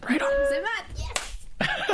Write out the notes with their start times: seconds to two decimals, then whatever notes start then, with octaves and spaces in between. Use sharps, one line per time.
0.09 B3
0.14 D#4
0.20 C#5